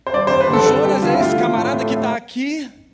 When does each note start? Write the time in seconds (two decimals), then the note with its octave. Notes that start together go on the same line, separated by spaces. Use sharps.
0.07 C5
0.13 G2 D5
0.27 G2 C5
0.40 B4
0.49 D3 A4
0.66 G2 A4
0.84 G3 G4
1.02 D3 F4
1.13 E4
1.20 A3 F4
1.38 F3
1.55 A2
1.73 A3
1.90 A3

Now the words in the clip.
o Jonas é esse camarada que está aqui